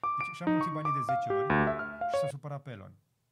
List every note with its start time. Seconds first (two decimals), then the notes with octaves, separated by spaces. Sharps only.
0.04 D6
0.21 D7
0.47 D#4
0.61 C#6
0.85 D6
1.09 F5
1.30 G4
1.50 D2
1.67 E5
1.79 F6
2.01 F5
2.14 C#5